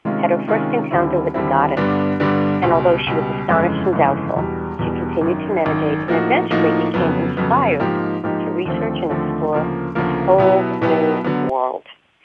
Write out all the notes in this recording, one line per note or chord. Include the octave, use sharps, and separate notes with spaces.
C3 D#3 G#3 C#4 F4
C3 D#3 G#3 C#4 F4
D#2 D3 G3 C4 E4
D#2 D3 G3 C4 E4
G2 D3 G3 B3 D4
G2 D3 G3 B3 D4
C#2 B2 G3
C#2 B2 G3
G1 F2 C#3 E3 G#3
G1 F2 C#3 E3 G#3
E1 E2 B2 G3
E1 E2 B2 G3
G#1 F#2 D#3
G#1 F#2 D#3
A2 F3 A#3 D#4 F#4
A2 F3 A#3 D#4 F#4
F2 C#3 F#3 B3
F2 C#3 F#3 B3
G#2 F3 A#3 D#4 G4
G#2 F3 A#3 D#4 G4
D#2 D3 F3 A3 C4
D#2 D3 F3 A3 C4
D2 C#3 F3 A#3
D2 C#3 F3 A#3
B2 F#3 B3 E4 G4
B2 F#3 B3 E4 G4
D3 F#3 B3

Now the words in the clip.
had her first encounter with the goddess. And although she was astonished and doubtful, she continued to meditate and eventually became inspired to research and explore this whole new world.